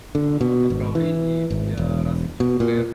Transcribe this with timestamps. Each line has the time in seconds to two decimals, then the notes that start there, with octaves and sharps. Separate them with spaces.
0.15 D3
0.41 B2
0.70 G#1
0.95 E3
1.51 G#1
1.77 E1
2.40 B2
2.60 A#2